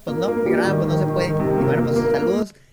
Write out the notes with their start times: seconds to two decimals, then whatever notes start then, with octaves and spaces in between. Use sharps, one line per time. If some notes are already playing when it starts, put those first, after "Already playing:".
0.08 A#3
0.28 A#3
0.46 G3
0.65 D#3
0.84 D#3
1.02 D#3
1.21 D#3
1.40 C3
1.58 A#3
1.77 A#3
1.96 A#3
2.14 A#3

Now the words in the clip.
Pues no. Me dijeron, ah, pues no se puede. Dije, bueno, pues saludos